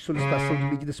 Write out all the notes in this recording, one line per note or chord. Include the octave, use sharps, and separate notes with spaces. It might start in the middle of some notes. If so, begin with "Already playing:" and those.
C#3